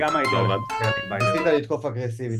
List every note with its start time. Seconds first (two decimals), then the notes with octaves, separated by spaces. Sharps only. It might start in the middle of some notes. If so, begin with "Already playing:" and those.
0.08 E6
0.24 C6
0.70 A4
0.84 C#5
1.20 D#5
1.37 E4